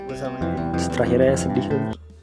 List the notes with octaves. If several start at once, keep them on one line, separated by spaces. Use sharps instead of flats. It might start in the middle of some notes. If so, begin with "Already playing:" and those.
Already playing: G3 G4
C3
C4
F2 E3
E2 G3
F2 E3
E2 C4
F2 E3
G3
F2
E3
G2
C4
A2 C5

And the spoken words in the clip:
Bruce Almighty. Terus terakhirnya sedih lagi.